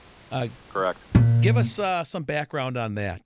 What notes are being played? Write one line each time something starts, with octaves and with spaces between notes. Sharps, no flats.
A#2